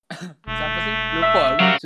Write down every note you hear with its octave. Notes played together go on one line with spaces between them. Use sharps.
E1 A3
E5
F#3 G3 C#4 F#4 A#4 F5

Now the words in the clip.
Siapa sih? Lupa aku.